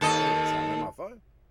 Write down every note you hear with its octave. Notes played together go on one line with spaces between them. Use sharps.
D#2 A4 D#5